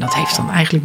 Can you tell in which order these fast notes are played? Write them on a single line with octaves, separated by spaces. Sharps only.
F#5 C6 A5 G#5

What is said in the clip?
dat heeft dan eigenlijk